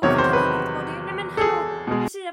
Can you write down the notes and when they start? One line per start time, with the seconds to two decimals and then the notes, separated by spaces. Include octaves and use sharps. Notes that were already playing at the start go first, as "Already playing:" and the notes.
0.02 E2 C3 D#3 F#3 C#5
0.18 C5
0.33 B4
1.37 A4
1.41 G#4
1.87 B2 G#3